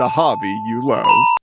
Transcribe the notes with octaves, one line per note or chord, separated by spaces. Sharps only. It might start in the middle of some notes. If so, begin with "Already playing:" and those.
Already playing: A5
B5
A#5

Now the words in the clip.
a hobby you love.